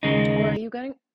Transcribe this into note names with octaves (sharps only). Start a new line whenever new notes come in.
D#2 C#3 G#3 D#4